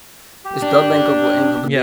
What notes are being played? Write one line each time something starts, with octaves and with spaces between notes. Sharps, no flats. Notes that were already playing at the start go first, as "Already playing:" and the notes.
G4
D4